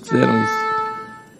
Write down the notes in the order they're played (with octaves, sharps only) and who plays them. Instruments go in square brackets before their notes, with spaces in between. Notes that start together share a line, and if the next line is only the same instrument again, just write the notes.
[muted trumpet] A4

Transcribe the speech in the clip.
que fizeram isso.